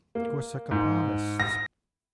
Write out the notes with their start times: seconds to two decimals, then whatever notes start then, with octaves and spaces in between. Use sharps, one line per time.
0.15 A#3
0.71 G#2
1.40 A#6